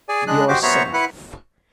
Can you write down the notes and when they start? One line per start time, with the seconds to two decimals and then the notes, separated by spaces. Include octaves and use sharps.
0.09 G#4 D5 G#5
0.27 G#3 D4 F#6
0.49 F#4 G4 C5 D6
0.63 B3 C5 C#5 E5 A#5 C#6
0.94 E4 B4 F#5 F#6